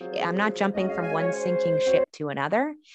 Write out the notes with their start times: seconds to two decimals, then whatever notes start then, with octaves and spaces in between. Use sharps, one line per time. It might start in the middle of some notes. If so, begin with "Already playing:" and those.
Already playing: F#3 C4 F4 G#4 C5
0.74 G#3 C#4 F#4 D#5
0.88 F5
1.02 G#5
1.16 C#5
1.30 C5
1.86 C4 F#4 C#5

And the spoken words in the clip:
I'm not jumping from one sinking ship to another.